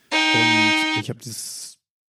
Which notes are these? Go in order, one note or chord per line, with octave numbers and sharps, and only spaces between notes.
D#4 G5